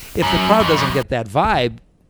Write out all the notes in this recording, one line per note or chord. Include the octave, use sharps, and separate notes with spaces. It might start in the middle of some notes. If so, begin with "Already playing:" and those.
F#2
F2
F#2